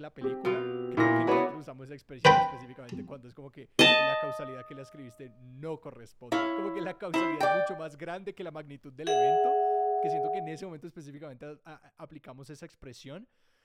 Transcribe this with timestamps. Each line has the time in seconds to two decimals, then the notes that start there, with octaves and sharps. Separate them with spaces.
0.21 C4 G4
0.45 B2 F4
0.97 A#2 E4 A#6
1.27 B3 D4 F#4 B4 C#5
2.25 B4 C5 G5 B5
3.79 D#5 A5
6.32 E4 C#5 F5
7.14 E4 C5
7.40 D5 G5
9.07 G#4 E5 F#5